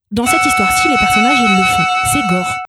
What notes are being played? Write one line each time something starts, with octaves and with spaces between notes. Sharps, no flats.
F#5 E6